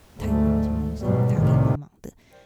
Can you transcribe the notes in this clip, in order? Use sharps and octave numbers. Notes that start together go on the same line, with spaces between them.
D2 G#2 A3
G#2 B2 F#3 G3
C2 A2 C3 D#3